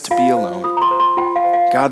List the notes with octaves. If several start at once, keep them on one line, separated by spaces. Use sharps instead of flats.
F4 F5
C5
F4 D#6
A#5
C6
C5
C6
F4 G5
F5
C5
F5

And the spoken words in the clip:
to be alone. God,